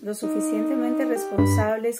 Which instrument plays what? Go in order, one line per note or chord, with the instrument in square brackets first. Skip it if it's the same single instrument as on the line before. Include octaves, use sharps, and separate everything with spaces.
[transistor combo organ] D#4
G4
[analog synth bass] G2 [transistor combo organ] B5